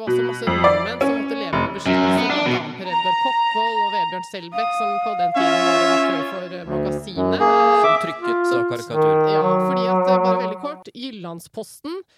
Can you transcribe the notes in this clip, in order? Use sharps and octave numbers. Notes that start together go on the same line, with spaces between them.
B2
F2
D5
C#4
F1
F#2
B3
D4
B2
A#5
F5 D#6
C#4 F4 C#5 E5
D2
F#2
A#3 G#4
E5 D6
F4
D#3
F#3